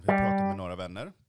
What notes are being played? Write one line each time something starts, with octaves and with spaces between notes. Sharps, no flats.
G3